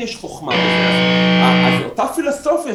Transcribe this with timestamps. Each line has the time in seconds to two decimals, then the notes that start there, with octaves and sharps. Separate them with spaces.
0.51 D#4 B4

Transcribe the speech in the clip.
יש חוכמה בזה, אז, אז אותה פילוסופיה